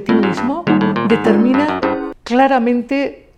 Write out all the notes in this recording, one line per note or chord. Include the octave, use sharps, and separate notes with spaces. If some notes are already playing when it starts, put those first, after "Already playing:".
A2 G#3 C4 F4
G#2
G2
G#2 D#3 G3 A#3 D#4
A2
A#2
G#2
G#3 C#4 F4 A#4 D5
G2
F#2
G2 C#4 E4 G#4 C5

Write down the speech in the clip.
ti mismo, determina claramente